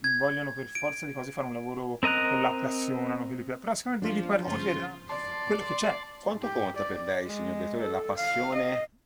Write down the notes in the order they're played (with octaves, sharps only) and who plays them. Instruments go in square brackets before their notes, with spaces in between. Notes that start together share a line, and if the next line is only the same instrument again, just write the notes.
[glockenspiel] G#6
D7
[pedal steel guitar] C4 A#4 D#5 A#5 F#6
[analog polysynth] F3 [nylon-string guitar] D4 F4
[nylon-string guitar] C#3 [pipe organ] F4
[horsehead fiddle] D5 [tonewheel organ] A5 C6
[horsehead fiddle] G4
D5
G#3
A4
F5
D#5